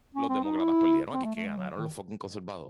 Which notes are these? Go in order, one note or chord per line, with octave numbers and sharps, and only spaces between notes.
C#4
C4
D#4
E4
C4
A3
A3
G#3
F#3
D#3